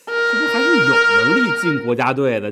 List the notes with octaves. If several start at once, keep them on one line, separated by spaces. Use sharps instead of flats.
A#4